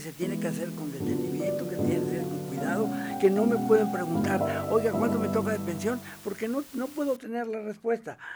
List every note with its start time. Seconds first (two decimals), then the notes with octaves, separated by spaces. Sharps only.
0.21 E3 G#3 B3
1.00 D3 F#3 B3 D4 F4
1.40 D5
1.79 D3 F#3 B3 D4 F4 D#5
2.18 F5
2.57 B2 G#3 C#4 F5
2.83 F#5
3.10 G5
3.36 B2 G#3 C#4 F5
3.55 F#5
3.75 G5
3.95 G5
4.14 G2 D3 G3 B3 E4 F5
4.41 E5
4.67 D#5
4.93 G2 D3 G3 B3 E4 E5